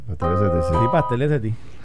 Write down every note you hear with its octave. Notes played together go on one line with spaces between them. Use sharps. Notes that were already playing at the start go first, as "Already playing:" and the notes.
C4 D#5
D#5 G5 A5 B5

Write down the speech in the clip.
Pastel de Seti, sí. Sí, pastel de seti.